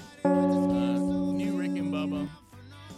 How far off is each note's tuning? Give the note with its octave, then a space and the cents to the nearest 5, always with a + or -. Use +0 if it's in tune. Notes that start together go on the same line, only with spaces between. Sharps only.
F#3 -15 C#4 +35